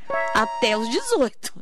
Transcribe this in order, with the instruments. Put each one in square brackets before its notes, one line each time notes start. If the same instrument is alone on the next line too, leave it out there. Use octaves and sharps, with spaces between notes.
[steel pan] C#5 E5 [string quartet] A#5